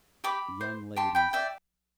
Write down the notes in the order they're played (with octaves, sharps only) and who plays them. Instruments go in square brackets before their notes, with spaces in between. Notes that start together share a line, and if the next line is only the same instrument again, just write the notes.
[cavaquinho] G4 B5 D6
C5
G4 A5 C6
G5 B5
D5 E5 G5